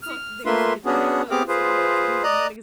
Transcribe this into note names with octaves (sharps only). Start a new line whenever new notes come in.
F6
A3 A#3 F4 B4 E5 C6
B3 C#4 D4 F#4 G#4
B3 C4 G4 G#4 D6 F6
F4 G#4 B4 C5
D5 D#5 A#5 D#6 F#6